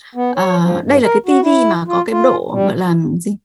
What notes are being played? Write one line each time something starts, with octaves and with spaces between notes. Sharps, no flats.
B3
C#5
F3
G2
A#4
F#4
E4
F4
F4
G3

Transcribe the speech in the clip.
uh, đây là cái tivi mà có cái độ gọi là gì?